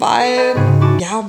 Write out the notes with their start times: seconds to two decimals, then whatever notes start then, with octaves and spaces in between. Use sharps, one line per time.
0.21 A4 D7
0.37 D#5 A5 B5 G6 A#6
0.55 G#2 C#3 C4 F#4 G#4
0.66 C#3
0.81 E4 F#4 G#5 A5 D6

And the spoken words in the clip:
weil ja,